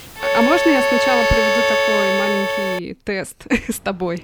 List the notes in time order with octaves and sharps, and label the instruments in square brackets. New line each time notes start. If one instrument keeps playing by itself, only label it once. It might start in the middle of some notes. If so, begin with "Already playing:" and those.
[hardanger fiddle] A4 C#5